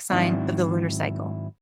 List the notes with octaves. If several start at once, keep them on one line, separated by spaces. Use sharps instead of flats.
G#2 D#3 F#3 C4 D4 E4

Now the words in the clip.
sign of the lunar cycle.